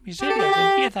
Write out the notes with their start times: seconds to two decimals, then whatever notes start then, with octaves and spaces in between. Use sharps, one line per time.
0.21 G4
0.30 A4
0.39 G4
0.52 G4